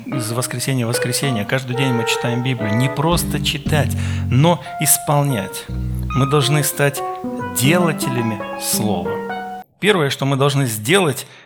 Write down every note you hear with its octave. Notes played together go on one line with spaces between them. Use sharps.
D#4
B4
A#3
A4 A#4 G5
D4 G#4 B4 E5
C2 D3 G3
F#2 C#3 F#3 A#3
F5
A#4
B1
D#6
F4
C5
F#4
B3
B4
G3
E5
E4
G#5
C#5
G#5
G3
A#4
F#5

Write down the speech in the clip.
из воскресенья в воскресенье. Каждый день мы читаем Библию. Не просто читать, но исполнять. Мы должны стать делателями Слова. Первое, что мы должны сделать,